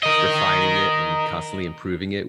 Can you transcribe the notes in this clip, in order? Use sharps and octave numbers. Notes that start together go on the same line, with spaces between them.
A#4 D#5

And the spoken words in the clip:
refining it and constantly improving it.